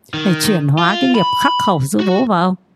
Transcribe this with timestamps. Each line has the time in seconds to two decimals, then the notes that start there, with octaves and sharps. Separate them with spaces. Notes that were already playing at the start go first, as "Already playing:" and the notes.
0.14 D#3
0.78 F4
1.15 B5
2.00 F#4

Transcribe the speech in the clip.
để chuyển hóa cái nghiệp khắc khẩu giữa bố và ông.